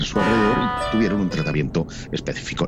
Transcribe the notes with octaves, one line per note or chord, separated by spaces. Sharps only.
C#3 E3 F3 B3
D5 E5
B4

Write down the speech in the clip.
a su alrededor y tuvieron un tratamiento específico.